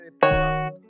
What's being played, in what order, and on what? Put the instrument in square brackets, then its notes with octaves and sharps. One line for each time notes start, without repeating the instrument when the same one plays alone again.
[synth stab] D#3 [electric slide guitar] F#4 [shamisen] C#5